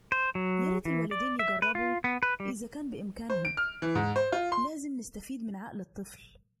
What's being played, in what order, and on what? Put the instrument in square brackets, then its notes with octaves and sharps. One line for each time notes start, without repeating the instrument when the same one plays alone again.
[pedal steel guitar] C5
F#3
E3
D5
E5
B4
F4
B3
B4
G3
[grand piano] C5
D7
F6
E3
G#2
C5
F4
C6